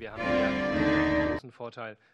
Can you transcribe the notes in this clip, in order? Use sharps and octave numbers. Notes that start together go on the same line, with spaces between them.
D2 D3 G3 C4 F4 D5
D#2 D3 A3 D#4